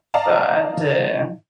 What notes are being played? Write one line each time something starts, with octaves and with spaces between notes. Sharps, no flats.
D5 D#5 F5 A5 A#5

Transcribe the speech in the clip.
før at, øh,